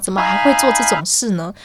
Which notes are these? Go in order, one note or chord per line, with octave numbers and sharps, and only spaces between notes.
D#4 E5 F5 G#5 B5 F6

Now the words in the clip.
怎么还会做这种事呢？